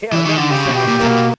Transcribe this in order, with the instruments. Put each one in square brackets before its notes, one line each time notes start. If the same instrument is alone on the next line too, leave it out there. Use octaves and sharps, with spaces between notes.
[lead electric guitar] E3
D#3
D3
[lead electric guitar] C#3 [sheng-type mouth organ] G4
[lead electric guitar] B2
[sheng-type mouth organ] G4
[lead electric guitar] A#2
[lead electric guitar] A#2 [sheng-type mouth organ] A#3
[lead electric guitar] B2